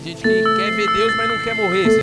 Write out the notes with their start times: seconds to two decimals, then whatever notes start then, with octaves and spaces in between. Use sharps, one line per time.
0.24 A3 A6
0.46 E6
0.67 C7
0.88 E6
1.09 A6
1.30 E6
1.51 C7
1.72 E6
1.85 A3